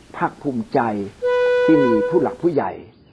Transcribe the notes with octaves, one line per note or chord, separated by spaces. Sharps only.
B4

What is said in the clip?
ภาคภูมิใจที่มีผู้หลักผู้ใหญ่